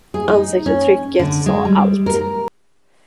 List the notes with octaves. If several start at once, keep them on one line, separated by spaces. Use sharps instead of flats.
G#4
D#4
C#4
D3
G#3
G3
A#4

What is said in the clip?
ansiktsuttrycket sa allt.